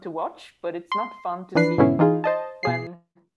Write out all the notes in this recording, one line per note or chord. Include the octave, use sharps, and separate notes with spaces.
C6
E3 F3 D4 B4 C7
G#2 B2 D3 B3 C#4 E4
E3 D#4 F4 G#4
C5 D#5 A5
B2 G#4 C7